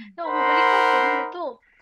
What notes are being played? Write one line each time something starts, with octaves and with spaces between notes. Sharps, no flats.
D#4 A#4 C5 F#5 B5 C6